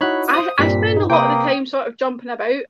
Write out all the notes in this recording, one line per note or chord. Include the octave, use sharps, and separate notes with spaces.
D#4 E4 F#4 C#5 B5 F#6
C5 D#6
G2 A#2 G3 C4 B6
D#4
C3 A#3 B4 C5 G5 D#6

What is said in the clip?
I, I spend a lot of the time sort of jumping about.